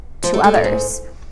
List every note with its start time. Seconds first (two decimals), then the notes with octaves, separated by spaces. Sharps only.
0.24 F3
0.34 A3
0.44 A3
0.54 A2
0.64 G#2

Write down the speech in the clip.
to others